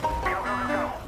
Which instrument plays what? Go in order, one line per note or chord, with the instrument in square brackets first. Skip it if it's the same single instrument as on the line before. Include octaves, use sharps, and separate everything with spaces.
[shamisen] D#4 C5 A#5
C4 F#4
[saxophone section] B3
[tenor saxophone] D4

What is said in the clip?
Go, go, go, go.